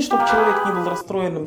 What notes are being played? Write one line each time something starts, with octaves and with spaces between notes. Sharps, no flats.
G4
A#3
B4
G#4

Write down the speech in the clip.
чтобы человек не был расстроенным